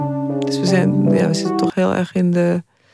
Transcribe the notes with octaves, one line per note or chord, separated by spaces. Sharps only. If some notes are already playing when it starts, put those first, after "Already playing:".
Already playing: C#3 D4
C#3
G3
E3
F#4